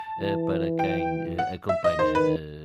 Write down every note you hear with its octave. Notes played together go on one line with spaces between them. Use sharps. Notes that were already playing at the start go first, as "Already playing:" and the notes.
Already playing: A5
E3
G5
F#5
E5
D#5
D#3 C5
B4